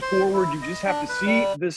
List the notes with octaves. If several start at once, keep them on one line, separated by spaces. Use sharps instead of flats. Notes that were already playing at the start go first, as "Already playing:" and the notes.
C5
E4
D#5
D4
B4
G3